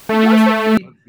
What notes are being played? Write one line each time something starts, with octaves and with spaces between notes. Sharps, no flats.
A3